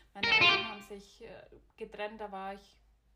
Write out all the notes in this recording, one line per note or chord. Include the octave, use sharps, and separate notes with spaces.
A#4
A4
F4
G4